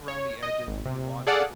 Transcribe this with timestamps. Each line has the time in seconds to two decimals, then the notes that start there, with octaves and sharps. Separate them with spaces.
0.08 C#5
0.43 D#5
0.68 G#1
0.86 C3
1.27 G#4 A4 D5 F5 F#5